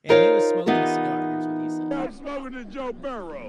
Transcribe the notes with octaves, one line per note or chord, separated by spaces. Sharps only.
D#4 F4 A#4 C5 C#5 F5
E3 B3 D#4 F4 G4 A#4